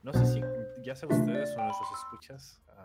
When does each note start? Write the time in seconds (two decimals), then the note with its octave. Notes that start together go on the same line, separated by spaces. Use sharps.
0.14 B1 B2 B3 D4 C5
0.42 C5
1.10 C3 E3 A3 D4 F4 E5
1.35 D5
1.59 G5
1.70 B5
1.83 C6
1.94 E6